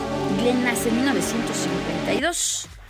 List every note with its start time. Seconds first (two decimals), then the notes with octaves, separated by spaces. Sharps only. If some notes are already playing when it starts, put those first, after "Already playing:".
Already playing: F#2 C#3 F#3 A3 C#4 G4
0.12 D4
0.51 D4
0.89 D#4
1.68 C#4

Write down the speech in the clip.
Glenn nace en 1952.